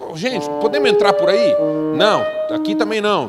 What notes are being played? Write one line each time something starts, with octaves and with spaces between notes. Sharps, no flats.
D3
G#4
D5
D#3
D#5
D#4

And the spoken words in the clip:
Gente, podemos entrar por aí? Não, aqui também não.